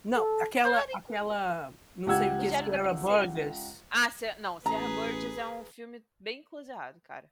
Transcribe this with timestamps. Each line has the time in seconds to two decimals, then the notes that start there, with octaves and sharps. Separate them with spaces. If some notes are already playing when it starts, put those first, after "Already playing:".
0.16 A4
2.06 C#2 G4 F#5 E6 G#6
4.66 A1 G#4 B4 A#5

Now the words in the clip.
Não, aquela, aquela, não sei o que, da Sarah Princesa. Burgess, Ah, não, Sierra Burgess é um filme bem closado, cara.